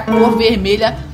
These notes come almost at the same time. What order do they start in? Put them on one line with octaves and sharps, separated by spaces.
A3 A#4 G#4